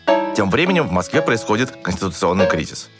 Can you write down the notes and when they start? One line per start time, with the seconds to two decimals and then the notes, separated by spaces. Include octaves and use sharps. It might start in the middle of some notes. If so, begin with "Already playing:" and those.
0.07 G3 D#4 E4 C#5 A5
0.66 C#4
1.14 E3 C#5
2.39 A#3 C5 C#5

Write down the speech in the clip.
Тем временем в Москве происходит конституционный кризис.